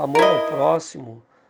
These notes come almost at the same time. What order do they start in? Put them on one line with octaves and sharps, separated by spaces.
A#4 E4 D#5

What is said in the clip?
amor ao próximo,